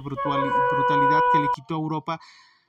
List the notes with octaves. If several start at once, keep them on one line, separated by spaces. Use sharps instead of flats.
C#5
B4
C#5
B4